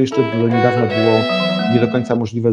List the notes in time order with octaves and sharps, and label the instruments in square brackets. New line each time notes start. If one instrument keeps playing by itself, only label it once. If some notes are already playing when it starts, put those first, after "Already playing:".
[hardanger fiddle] E4 [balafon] A4
[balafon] C#5
[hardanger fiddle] F#4 [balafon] B4
[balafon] B4
A4
[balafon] B4 [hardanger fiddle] E5
[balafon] C#5
B4
B3
F#3
E3
F#3
A3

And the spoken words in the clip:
jeszcze do niedawna było nie do końca możliwe